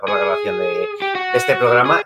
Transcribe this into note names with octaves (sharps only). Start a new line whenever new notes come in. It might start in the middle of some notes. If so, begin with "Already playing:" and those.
G#4
G4
F#4
G#4